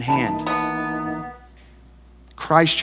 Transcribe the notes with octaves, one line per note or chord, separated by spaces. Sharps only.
E3 A#3 D#4 A5 B5
B3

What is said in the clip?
hand. Christ,